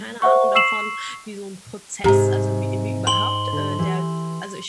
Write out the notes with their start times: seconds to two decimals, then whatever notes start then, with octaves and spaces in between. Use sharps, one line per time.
0.22 C5 E5 F#5 C#6
0.55 C#6 E6 C7 E7 F#7
2.04 F2 G#2 C3 G4 A#5
3.07 G5 C6 F#7 G7
3.53 D3
3.79 E3 G4